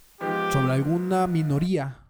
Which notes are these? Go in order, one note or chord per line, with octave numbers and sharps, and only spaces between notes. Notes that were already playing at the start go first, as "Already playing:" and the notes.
G#2 F3 G#3 B3 G4